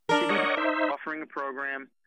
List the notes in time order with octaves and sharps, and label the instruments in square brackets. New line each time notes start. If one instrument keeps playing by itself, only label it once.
[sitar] D4 A#4
[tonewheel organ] C#5 D#5 F#5
D#4 C5 E5